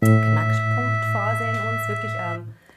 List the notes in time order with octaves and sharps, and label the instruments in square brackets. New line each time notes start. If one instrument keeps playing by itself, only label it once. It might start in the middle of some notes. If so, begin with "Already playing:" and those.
[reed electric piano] A2 [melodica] E5